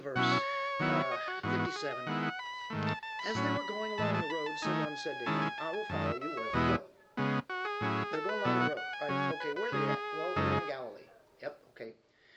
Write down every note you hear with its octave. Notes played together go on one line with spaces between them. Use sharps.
B2 F#3 C#4 E4 F#5
C#5
D#3 F#3 B3 E4
D#5
F#4
G#2 E3 B3 F#4
F#4
G#4
D#5
D#3 G#3 B3 E4 F#5
F#5
B5
G#2 D#3 A3
A5
A5
B5
A2 F#3 C#4
A2 E3 G#3 A5
A5
B5
A5
D#3 A3 D#4 G#5
D#3 G#3 C#4 E4 A5
G#5
A5
G#5
F#2 D#3 G#3 A5
E5
E5
C#5
E2 B2 G#3 B3 E4 D#5
C#3 G#3 B3
F#4
G#4
A2 F#3 C#4 E4
A4
B4
B2 F#3 B3 E4 A4
F#5
F#5
G#5
C#3 F#3 C#4
B4
B4
C#3 G#3 D#4 G#4
G#4
F#2 C#3 G#3 D#4 A4
G#4